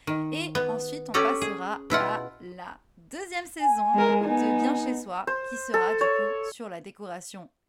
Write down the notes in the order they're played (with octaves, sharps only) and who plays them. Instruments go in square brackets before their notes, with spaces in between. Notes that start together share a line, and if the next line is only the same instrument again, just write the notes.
[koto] D#3
B3
C#4 G4 A4 D5 A#5
G#4
B2 E4 F4 F#5
[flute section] G#5
[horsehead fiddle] G#3 A#4
B3 D#4
[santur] C5
A4
C#5